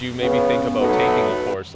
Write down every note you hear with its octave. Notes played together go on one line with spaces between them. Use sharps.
C#3 B3
F#3 A3 B3 D#4 A4